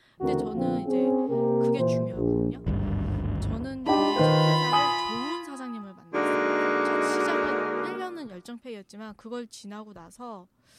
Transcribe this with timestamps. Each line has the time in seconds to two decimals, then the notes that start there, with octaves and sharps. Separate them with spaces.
0.21 D2 C#3 E3 C4 F#4 A#4
0.54 A#1 D3 F3 C4 F4
0.86 C4 C#4 G#4
1.29 C3 A#3 G4 A#4
1.77 A#2 E3 C5
2.15 A#1
2.66 G#1 D2 G2
3.86 D4 D#4 F4 G4 B5
4.16 D#3 B4 C5
4.72 G#5 D#6 F#7
6.14 D3 G#3 A#3 D4 D#4 F#4